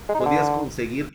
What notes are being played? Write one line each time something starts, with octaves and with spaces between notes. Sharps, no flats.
G#3
D#4
G#3
D3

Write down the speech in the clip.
Podías conseguir